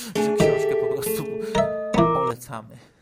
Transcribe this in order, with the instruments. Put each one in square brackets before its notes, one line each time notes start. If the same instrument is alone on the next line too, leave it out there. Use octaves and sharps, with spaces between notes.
[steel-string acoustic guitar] A3 D4 G#5 [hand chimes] G#4
[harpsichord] D#3 [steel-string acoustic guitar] G4 A4 E5
[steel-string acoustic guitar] A3
[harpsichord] A#4 E5 [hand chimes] D#5
[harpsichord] E3 B3 [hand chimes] A#4 A#5 D6